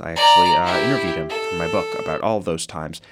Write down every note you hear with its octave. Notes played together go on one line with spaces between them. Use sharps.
D5 A#5
E4 G4
A4